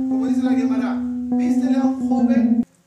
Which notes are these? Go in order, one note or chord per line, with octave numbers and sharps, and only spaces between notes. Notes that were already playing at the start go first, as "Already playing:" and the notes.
Already playing: C4
C4
B3
C4
B3
B3
C4
C4
C4
B3
B3
A#3
A3